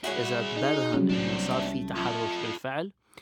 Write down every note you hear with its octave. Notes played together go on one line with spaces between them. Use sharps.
C2 E4 F#4 G#4 C#5
D#4
C#3 F#3 G3 C#4
C2 C4 D4
A3
F4 A4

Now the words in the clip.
إذا تبرهن إنه صار في تحرش بالفعل